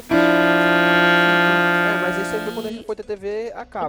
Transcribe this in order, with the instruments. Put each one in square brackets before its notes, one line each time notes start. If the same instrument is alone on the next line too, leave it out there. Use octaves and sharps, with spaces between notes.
[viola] F3 [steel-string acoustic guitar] D4 E4